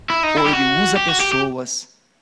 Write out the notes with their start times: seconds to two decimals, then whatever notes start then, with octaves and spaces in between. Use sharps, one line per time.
0.10 E4
0.23 D#4
0.37 E4
0.46 G4
0.53 F#4
0.96 G4
1.08 F#4
1.20 G4
1.32 G4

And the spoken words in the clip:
ou ele usa pessoas